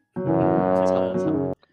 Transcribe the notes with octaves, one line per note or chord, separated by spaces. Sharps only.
F#3
F#2 E3
E3
F#3
F#2 F#3
D#3
C#3